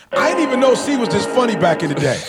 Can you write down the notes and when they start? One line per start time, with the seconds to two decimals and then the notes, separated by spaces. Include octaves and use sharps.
0.13 D2 C#3 C5 C#5
1.04 A#4